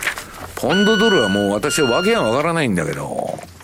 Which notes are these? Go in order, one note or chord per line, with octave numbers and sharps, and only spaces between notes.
F#6
F6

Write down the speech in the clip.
ポンドドルはもう私はわけがわからないんだけど、